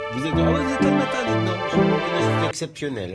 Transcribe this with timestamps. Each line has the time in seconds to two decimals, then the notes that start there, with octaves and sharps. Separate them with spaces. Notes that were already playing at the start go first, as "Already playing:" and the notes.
Already playing: A4 D5
0.33 E2 C5 E5
0.64 D5 G5
0.79 D3 G3
0.94 C5 E5
1.26 A2 A4 D5
1.57 G4 C5
1.72 E3 G3
1.88 E4 A4
2.19 A2 D4 G4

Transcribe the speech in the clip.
Vous êtes, ah ouais, vous êtes là le matin, dites non Monsieur Bowen, c'est exceptionnel.